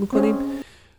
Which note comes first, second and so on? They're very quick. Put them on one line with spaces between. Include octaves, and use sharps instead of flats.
C4 C#4 G#4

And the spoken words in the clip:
می‌کنیم.